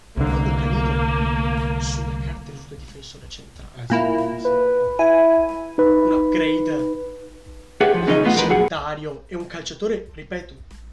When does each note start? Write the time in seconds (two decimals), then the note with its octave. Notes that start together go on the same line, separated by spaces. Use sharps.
0.17 C2 D3 A#3
3.90 A#2 A#3 E4
4.45 B4
4.99 E4 G#5
5.78 D#4 B4
7.81 G4 G#4 B4 C#5 E5 F#5
7.94 F3
8.07 C#2 E3 C#4 D#4 G#4 D#5
8.24 A3 B3 F4 B4 F#5
8.36 F3 A#4 B4
8.49 F#2 A#2 G#4 F#5